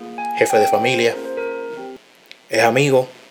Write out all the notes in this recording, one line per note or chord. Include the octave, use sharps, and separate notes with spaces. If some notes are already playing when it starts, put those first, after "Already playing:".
Already playing: A#3 F4 G#4
G#5
A#3 C#4 F4 G#4 G5
C5
A#3 C#4 F4 G#4 A#4
C5
A#4
C4 G4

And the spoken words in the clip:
jefe de familia, es amigo,